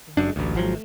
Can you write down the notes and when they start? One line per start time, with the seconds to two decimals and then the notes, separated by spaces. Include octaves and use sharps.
0.17 F#1 F#2 D4
0.36 A1 D2
0.55 G#1 F3 F#3